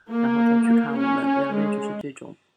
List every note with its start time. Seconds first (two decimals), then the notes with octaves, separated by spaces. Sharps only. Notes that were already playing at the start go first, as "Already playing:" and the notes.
0.10 A#3
0.68 A#3
0.97 C#4
1.26 C#4
1.54 G#3